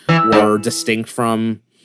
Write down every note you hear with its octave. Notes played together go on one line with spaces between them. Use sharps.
E3
G#2